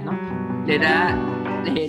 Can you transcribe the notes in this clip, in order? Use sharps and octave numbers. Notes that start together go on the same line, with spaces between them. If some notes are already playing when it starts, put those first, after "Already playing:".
Already playing: G3
F#3
B2
B2
F#3
E4
G3 D4 F#4
B2
B2
G3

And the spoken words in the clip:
¿no? Le da eh,